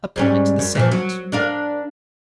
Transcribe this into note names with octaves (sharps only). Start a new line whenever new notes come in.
G#2 G3 C#4
F#2
A#2 E3 F3
F#3
D4 A#4 F5